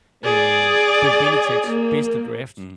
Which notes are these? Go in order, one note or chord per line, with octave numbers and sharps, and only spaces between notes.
G#4 D5
A#3